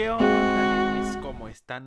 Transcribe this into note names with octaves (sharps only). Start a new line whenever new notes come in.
G#3 C4 F#4